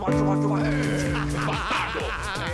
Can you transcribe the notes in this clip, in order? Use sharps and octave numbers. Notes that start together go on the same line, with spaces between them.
D3 B3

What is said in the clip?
vacchio, vacchio, vacchio. È